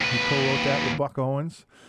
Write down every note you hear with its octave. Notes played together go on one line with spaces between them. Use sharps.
D#2 B4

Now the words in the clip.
He co wrote that with Buck Owens.